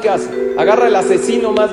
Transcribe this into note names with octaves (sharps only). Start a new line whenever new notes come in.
B3 F#4 A4
F#4 G4 B4
G4
B3 F#4 A4
B3
B3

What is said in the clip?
¿qué hace? Agarra el asesino más